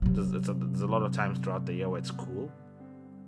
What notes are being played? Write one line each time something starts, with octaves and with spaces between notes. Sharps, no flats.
C3 F#3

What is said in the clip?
There's it's a, there's a lot of times throughout the year where it's cool,